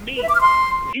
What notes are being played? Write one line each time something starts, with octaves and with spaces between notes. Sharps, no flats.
B4
E5
D6
F6
C6